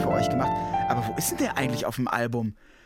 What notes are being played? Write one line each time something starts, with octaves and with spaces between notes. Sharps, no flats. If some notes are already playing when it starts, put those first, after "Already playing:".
Already playing: A1 G2 D3 F3 F5
E5
F5
A5
G5
D3 A3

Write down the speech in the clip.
für euch gemacht. Aber wo ist denn der eigentlich auf dem Album?